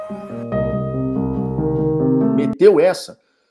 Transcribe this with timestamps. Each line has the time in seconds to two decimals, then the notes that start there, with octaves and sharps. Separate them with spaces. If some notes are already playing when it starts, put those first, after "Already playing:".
Already playing: D#5
0.10 G3
0.30 A#2
0.52 C2 D#5
0.72 C2
0.94 C3
1.16 C2
1.36 C2
1.58 D#3
1.78 D#3
2.00 C3
2.21 A3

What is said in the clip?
Meteu essa?